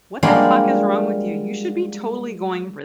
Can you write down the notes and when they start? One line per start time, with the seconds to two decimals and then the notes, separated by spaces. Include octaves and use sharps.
0.23 F3 G3 G#3 A#3 D4 F#4